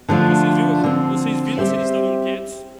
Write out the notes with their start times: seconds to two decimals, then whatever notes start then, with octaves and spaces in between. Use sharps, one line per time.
0.09 D3 F3 A3 D4 F4
0.83 D3 F3 C4
1.58 G3 C4 G4 C5 E5